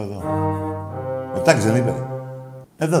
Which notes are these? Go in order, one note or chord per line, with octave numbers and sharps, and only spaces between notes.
G2 D#3
C3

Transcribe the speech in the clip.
εδώ. Ο Τάκης δεν είπε. Εδώ